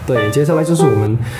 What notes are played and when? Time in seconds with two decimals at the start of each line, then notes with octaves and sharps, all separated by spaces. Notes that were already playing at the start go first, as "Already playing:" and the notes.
0.16 D5
0.52 C5
0.79 G4